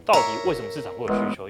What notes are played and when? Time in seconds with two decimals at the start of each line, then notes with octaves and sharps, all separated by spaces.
0.13 A#4 C#5 E5 A#5 D6
1.08 A1 E3 G#3 B3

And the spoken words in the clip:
到底为什么市场会有需求？